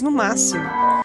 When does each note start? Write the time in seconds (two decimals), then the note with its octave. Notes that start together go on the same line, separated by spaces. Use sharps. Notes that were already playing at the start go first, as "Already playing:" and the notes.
0.13 G3 C4
0.51 A4 D6 G6 B6
0.64 A#3 F#5 B5
0.83 D#5 G#5 C6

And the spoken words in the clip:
no máximo.